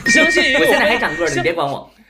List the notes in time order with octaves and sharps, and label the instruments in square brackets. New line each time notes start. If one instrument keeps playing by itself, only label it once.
[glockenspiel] A#6 D7